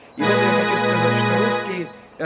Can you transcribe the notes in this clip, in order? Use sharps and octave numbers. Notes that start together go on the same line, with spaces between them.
A#2 G#3 B4 G#5 D#6 A#6